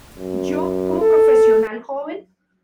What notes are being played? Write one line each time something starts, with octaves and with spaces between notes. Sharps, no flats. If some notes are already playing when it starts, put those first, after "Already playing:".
F#2
A4